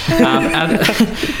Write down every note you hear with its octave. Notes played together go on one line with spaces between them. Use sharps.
E4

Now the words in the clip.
um,